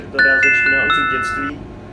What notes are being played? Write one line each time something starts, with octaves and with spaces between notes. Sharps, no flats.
F#6 A6
C7 E7
F#6
E6